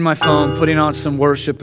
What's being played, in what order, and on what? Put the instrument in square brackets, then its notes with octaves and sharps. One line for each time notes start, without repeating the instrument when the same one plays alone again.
[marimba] E2 A#2 D3 D#4 G4 B4